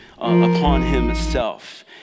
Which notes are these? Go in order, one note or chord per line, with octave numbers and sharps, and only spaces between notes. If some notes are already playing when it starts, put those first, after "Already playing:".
F3 A#4
A1 D#4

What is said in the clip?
uh, upon himself.